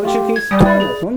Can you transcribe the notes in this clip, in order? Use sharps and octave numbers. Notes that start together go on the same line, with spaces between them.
A3 F4 G4
G#6
G3 D5 G#5 D#6
B4 D5
G#4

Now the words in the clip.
у человека есть тормоз, он